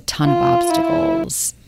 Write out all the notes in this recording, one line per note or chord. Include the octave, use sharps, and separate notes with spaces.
F4
E4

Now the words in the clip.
ton of obstacles